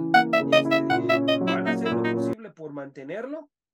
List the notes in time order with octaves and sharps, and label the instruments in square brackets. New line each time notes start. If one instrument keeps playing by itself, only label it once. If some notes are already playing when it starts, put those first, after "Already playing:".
Already playing: [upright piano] C#3 E3 E4
[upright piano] A#3 [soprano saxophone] F#5
[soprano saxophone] E5
[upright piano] C#3
[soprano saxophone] D#5
[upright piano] E4
[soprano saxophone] E5
[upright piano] A#2 [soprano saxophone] F#5
[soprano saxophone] E5
[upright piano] C#4
[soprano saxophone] D#5
[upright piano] F#3
[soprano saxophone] E4
[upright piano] A#3 [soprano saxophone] D#4
[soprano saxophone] E4
[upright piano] A#2
[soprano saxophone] D#4
[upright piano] C#4